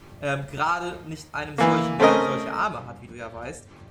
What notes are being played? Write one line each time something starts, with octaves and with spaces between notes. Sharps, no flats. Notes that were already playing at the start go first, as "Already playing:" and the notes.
E3 A#3
A3 C4 C#4 A#4 D#5